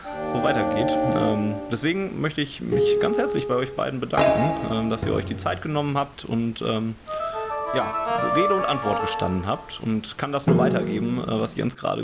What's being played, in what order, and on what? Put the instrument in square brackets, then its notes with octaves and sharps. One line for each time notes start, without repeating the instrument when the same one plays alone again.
[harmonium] D#2 D4 D5 G5
[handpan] G#4
[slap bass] C#2 C#4 [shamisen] E4 D#5 G#5
[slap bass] F#2
[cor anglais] D#5
E5
A4
D5
E4
A3
E5
A#3
D5
C#4
A#3
A4
[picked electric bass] E3 F#3 G#3 A#3